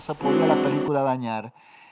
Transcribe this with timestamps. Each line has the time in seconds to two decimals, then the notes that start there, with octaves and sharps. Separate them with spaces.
0.21 E3 F#3 G#3 C4 D4 F#4